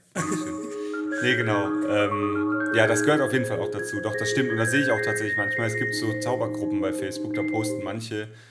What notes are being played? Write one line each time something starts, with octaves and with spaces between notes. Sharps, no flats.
C#6
D#4 D#6
C#5
G#4
D#4
D#4 F6
C#5 G#6
G6
G#4
F6
D#4
C#6
D#4 D#6
C#5
G#4 D#6
C#6
D#4 D#6
D#4 F6
C#5 F6
G6
G#4
G#6
D#4
F4
C5
G#4
F4
F4 G#6
C5
G#4 A#6
F4
F4 G#6
G6
C5 G#6
G6
G#4 C7
A#6
F4
F4 A#6
C5 A#6
G#4 C7
F4 A#6
D#4
C5
G4
D#4
D#4
C5
G4
D#4
D#4 C7
C5
G4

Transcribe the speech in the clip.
Dankeschön. nee, genau. Ähm, ja, das gehört auf jeden Fall auch dazu. Doch, das stimmt. Und das sehe ich auch tatsächlich manchmal. Es gibt so Zaubergruppen bei Facebook, da posten manche